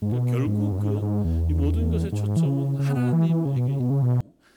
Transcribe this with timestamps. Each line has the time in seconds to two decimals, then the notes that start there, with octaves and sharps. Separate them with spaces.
0.02 G#2
0.12 B2
0.46 G#2
0.72 F#2
0.79 G#2
1.02 G#2
1.24 E2
2.12 G#2
2.37 E3
2.45 C#3
2.79 C#3
2.96 B2
3.13 E3
3.29 E3
3.45 C#3
3.56 B2
3.68 C#3
3.80 B2
3.90 C#3
4.02 B2